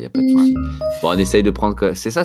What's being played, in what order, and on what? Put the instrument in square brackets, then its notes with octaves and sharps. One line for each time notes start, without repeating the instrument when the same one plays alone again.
[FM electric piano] C4
D2
D#5
A#1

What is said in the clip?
n'y a pas de souci. Bon, on essaye de prendre. C'est ça,